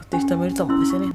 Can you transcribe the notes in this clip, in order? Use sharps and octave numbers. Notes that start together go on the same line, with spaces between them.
C#4 G4 G5 G#5
C#4 E4 C6 E6
C#6